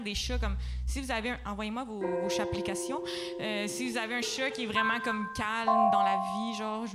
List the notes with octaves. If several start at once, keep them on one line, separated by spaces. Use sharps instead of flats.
B1
F4 F#4 C5 A#5
A4
C6 G6
E5 F5 G5 C6 C#6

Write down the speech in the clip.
des chats comme. Si vous avez un. Envoyez-moi vos, vos chats applications. Euh, si vous avez un chat qui est vraiment comme calme dans la vie, genre, je